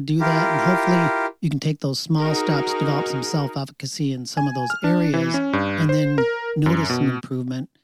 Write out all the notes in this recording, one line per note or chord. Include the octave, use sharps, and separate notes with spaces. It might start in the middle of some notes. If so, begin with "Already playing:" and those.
E4 F4 G4 A#4
D#4 F#4 G#4 A#4
G#5
F6
D4
E3
C#4
G2
C5
A#4
F#2
B2